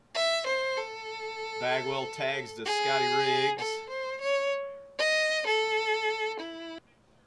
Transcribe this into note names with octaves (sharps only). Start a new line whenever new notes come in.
E5
C5
A4
G#4
A4
C5
C#5
D#5
A4
E4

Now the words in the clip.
Bagwell tags to Scotty Riggs.